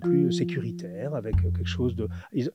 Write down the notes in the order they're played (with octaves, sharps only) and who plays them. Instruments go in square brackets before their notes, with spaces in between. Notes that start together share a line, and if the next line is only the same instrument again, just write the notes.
[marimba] F3 F4
[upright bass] F2